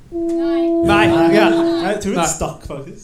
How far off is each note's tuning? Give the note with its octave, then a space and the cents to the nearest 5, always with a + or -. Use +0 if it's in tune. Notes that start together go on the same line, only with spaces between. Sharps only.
E4 +30